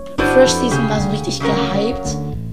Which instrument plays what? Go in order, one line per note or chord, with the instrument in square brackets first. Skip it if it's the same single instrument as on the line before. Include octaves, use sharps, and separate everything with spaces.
[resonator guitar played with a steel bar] D4 E4 F#4 B4 C5 D5
C#3 G4 G#4
C#3 F#3 C#4 A#4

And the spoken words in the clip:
Fresh Season mal so richtig gehypt.